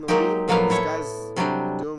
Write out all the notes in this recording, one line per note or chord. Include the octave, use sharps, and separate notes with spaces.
F#3 G#3 A#3 D#4 G4
A2 F3 F#3 A#3 B3 F5
E4 A4 C#5
C3 F#3 G3 D4